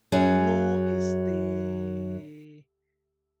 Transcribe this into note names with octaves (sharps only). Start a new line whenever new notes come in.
F#2 F#3 G#4